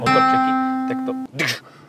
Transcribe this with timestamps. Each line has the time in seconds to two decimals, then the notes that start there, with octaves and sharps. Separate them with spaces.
0.06 C4